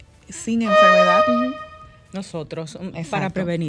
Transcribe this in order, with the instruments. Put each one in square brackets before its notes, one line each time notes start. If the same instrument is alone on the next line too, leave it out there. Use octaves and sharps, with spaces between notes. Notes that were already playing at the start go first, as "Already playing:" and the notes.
[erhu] D#5